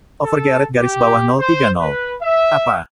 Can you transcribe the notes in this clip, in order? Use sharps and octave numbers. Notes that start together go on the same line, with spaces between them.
A4
G4
C5
B4
E5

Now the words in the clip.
Overgearet garis bawah 030. Apa?